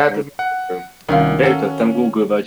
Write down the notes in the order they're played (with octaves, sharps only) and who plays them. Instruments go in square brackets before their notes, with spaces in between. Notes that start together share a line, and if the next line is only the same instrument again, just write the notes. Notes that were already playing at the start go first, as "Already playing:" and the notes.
[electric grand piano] F#5
[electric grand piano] C2 [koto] D#3 C#4 F4
[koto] F#3 A4 [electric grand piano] C#4